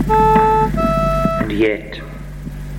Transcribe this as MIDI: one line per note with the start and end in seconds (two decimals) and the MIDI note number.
0.09 0.64 69
0.77 1.40 76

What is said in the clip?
And yet,